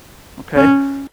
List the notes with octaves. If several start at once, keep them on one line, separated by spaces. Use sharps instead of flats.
C#4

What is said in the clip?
Okay?